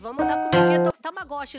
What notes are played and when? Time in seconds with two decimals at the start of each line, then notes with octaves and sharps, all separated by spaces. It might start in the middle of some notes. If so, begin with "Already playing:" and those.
0.19 D#4 F#5
0.52 F3